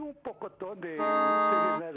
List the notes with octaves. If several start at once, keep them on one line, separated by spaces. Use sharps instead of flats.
A3 D#4 G#4